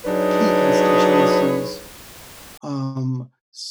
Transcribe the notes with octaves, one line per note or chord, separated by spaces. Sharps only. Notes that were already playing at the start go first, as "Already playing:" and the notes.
F#3 D4 D#4 G#4 B4 C#5